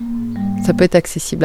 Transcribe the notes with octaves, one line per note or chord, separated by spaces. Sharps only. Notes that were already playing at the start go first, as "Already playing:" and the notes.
Already playing: A#3
G#2
G3
A#3